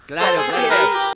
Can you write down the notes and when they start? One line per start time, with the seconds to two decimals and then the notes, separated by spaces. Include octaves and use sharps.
0.20 A4 C5
0.37 G#4
0.52 G4
0.70 A#4 B4
0.93 G4